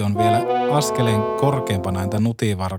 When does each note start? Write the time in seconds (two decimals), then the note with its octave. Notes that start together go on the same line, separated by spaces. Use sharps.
0.15 B2 F4
0.45 B3
0.73 A3
1.32 C3 F3